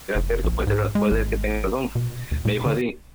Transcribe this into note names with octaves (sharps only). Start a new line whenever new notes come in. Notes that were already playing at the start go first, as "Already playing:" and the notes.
F1
A#1
G#2
G#3
G#1
B2
D#2
A#2
D3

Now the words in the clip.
era cierto, puede ser, puede ser que tenga razón. Me dijo así,